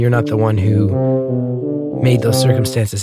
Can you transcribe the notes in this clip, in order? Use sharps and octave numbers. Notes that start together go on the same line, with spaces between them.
D3
F#2
C3
B2
D3
C2
C3